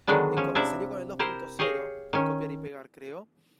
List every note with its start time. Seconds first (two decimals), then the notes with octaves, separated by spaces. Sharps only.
0.07 D3 D#3 F#3 G#3 B3 D4
0.37 F3 C#4
0.55 C3 F3 D4 E4 E5
1.19 E4 G4 A#4 C5
1.59 G4 G#4 C#5 D#5 F5
2.13 D#3 C#4